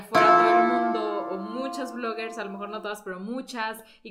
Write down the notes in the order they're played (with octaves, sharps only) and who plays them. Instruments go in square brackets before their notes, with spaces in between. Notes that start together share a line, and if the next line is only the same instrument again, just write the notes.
[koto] E4 A4 [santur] F4 F5 D6